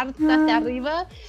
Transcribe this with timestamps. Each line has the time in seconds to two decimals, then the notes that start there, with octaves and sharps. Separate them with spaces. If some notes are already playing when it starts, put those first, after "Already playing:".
0.19 D#4